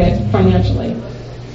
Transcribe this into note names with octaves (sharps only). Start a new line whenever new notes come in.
C2 G#2